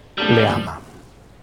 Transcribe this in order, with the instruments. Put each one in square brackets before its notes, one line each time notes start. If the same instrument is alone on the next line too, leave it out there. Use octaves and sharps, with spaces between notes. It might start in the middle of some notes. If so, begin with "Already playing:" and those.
[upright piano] A2 F3 A#3 D4 A4 [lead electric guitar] G3